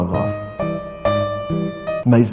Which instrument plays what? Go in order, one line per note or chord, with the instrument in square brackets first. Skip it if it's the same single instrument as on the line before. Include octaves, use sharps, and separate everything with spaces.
[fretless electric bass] G#2 [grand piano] D#5
[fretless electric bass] E3 G3 [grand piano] D5
[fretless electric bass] G#2 [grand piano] D5
[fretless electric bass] E3 G3
[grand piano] D#5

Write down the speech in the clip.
voz. Mas